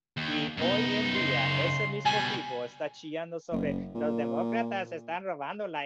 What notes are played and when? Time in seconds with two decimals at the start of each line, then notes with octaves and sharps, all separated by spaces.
0.17 D#2
0.57 F#2 C3 B3 D#4
1.15 C#3 C6
2.05 B2 G3 G#5
3.52 F#1
3.95 A#2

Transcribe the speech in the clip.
Y hoy en día ese mismo tipo está chillando sobre los demócratas están robando la